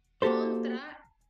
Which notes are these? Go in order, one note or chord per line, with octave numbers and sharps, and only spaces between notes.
A#3 F#4 G4 A4 C5